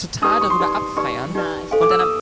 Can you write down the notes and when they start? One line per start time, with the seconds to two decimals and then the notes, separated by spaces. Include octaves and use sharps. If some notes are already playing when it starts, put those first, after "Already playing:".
0.22 D#4 G4 B4 D5 D#6
0.32 D#6
0.41 C#6
0.50 C6
0.60 D#4 G4 B4 D5
0.97 D#4 G4 B4 D5 C#6
1.35 D#4 G4 B4 D5
1.71 A4 C5 F5 G#5
1.81 D6
1.91 E6
2.00 D#6